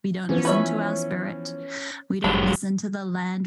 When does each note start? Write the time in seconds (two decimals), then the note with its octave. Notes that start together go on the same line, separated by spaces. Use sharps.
0.29 E3 F3 B3 C#4
0.45 B4 C#5 E5
2.24 G1 F#2 F#3 G#3 A5 B5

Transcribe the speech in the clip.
We don't listen to our spirit. We don't listen to the land.